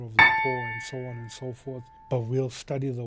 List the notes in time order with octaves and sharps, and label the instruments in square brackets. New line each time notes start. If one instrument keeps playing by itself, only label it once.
[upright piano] A5 A6 C#7